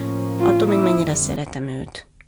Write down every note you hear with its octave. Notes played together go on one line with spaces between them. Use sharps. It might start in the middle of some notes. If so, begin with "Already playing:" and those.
Already playing: A2 F3 A#3 C#4
F4
E4
F2 D3 G3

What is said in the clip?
attól még mennyire szeretem őt